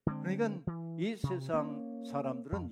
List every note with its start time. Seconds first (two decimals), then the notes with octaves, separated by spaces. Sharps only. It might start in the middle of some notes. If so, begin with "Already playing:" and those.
0.06 D3 G#3 C4
0.67 E3
1.23 C3
1.53 A#3 C#4
2.52 F2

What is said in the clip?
그러니까 이 세상 사람들은